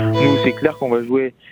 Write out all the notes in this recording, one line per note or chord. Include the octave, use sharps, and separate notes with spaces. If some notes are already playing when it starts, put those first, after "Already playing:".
Already playing: A2
B4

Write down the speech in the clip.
nous, c'est clair qu'on va jouer